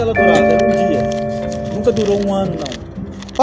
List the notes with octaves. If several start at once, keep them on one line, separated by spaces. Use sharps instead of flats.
A3 G4 D5 F5 A6 D7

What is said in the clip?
ela durava? Era um dia. Nunca durou um ano, não.